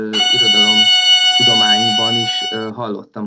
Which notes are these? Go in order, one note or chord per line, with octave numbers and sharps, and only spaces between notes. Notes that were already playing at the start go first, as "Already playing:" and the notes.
F#5 F#6